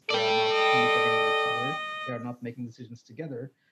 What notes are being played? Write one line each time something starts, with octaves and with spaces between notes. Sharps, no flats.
A4 D5 G5
D#5